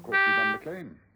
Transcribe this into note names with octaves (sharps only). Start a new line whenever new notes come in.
G4